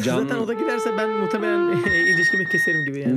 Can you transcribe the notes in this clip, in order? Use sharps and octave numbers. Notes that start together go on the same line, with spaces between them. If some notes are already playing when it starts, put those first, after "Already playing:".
A4
F4
A#6
A#6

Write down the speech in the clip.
Can, Zaten o da giderse ben muhtemelen ilişkimi keserim gibi yani.